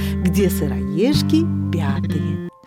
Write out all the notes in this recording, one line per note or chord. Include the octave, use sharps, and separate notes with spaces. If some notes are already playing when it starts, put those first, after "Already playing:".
Already playing: E2 D3 G3
G3
G2 D3
G3
F3
E3
F3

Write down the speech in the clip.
где сыроежки– пятые.